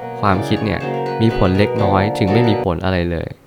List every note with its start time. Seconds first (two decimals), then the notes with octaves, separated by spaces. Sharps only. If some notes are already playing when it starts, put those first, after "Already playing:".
Already playing: B2 F#3 A#3 C#5
0.32 C#3 E3 G#3 B3 D5
0.56 C#5
0.80 C#3 F#3 A#3 C5
0.94 A#4
1.06 B4
1.29 B2 G#3 B3 B4
1.45 B4
1.55 A#4
1.78 D3 F3 A#3
2.27 B2 F#3 A#3 A4
2.44 B4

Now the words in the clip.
ความคิดเนี่ยมีผลเล็กน้อยถึงไม่มีผลอะไรเลย